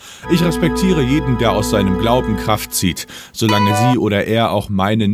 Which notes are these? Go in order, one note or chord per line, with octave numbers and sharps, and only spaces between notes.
A#1 B3 A4 B5 D#6 G#6
B4
D5 F#5